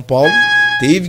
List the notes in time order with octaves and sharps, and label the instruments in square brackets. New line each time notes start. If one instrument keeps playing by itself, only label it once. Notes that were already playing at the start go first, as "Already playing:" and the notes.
[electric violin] G#5 G#6